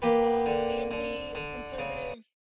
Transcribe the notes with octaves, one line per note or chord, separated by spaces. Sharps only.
A#3 G4 B4
D3
D3
D3
C#3